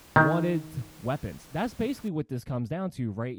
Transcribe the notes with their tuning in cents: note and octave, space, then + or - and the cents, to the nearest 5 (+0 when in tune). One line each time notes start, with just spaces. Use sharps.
D#3 +15